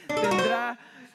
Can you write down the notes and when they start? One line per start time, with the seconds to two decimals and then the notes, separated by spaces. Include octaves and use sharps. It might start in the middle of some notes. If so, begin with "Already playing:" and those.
0.09 D4
0.17 A4
0.24 A#4
0.31 F#4
0.38 C5